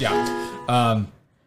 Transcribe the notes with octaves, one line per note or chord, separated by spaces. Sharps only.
B3 F4 G#4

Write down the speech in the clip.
Yeah. Um,